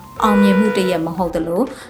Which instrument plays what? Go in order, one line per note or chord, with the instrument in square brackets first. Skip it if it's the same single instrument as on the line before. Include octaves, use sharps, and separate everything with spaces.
[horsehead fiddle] A#4 B4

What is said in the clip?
အောင်မြင်မှုတရက်မဟုတ်သလို